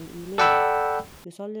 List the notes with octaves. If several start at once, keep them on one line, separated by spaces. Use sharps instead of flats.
A4 D5 F#5 G5 B5 E6